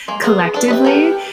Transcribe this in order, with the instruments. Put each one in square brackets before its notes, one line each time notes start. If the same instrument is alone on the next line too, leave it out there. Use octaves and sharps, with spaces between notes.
[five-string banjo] G#3 A#3 [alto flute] C6
[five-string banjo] B3 [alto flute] G#4
[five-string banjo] D4 A4 [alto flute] B4
[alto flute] G4 [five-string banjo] B4 D#5 E5
[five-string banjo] B3 A4 A#4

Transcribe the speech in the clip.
collectively.